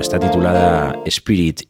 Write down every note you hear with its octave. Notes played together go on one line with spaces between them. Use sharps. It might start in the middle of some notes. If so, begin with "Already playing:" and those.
Already playing: D3 F3 A3
A#3
A#3